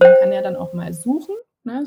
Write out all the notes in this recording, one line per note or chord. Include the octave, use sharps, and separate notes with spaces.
C5 G5